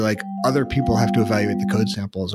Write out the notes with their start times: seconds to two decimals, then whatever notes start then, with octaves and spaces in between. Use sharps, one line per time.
0.15 G3 G5
0.38 F5
0.49 B3 F4
0.60 F5
0.74 F5
0.82 G3 G5
1.16 B3 F4
1.49 G3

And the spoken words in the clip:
like other people have to evaluate the code samples